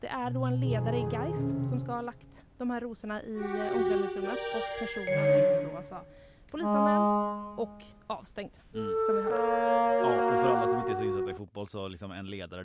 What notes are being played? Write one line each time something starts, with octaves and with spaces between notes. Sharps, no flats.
B2
F2 D#3 G#4
C3 C#4
F#4 G4
A#4 D5 G5
G#6 C7
D3 D#3 C#5
G#3
A4
A#3 C#5
F#4